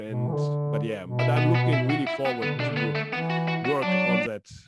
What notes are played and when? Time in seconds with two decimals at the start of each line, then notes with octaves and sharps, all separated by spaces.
0.09 B2
0.28 E3
0.32 D3
1.02 B2
1.19 E4
1.37 B3
1.55 B3
1.73 E4
1.90 F#4
2.07 E4
2.25 B3
2.42 D3 B3
2.55 B2 D4
2.69 D3
2.77 B3
2.95 A3
3.12 E3 B3
3.30 F#4
3.48 F#4
3.65 F#4
3.82 F#3 D4
4.07 F#3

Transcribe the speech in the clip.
And but yeah, but I'm looking really forward to work on that.